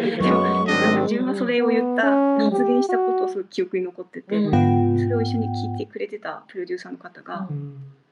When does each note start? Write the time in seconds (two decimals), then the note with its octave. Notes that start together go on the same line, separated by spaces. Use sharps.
0.20 F#2 F#3 G#3 B3 C#6
0.67 G#2 D#3 C4 D4 D#5
1.58 B3
2.03 C#4
2.52 G4
2.89 F#4
4.53 G#2 B3 F4 F#5 G5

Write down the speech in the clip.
けど、うん。でもでもなんか自分はそれを言った、うん。発言したことをすごい記憶に残ってて、それを一緒に聞いてくれてたプロデューサーの方が、うん